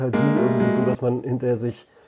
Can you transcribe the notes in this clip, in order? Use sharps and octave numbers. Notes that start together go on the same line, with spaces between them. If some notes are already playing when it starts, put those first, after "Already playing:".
G#3 A#3
G3 A3
F#3 G#3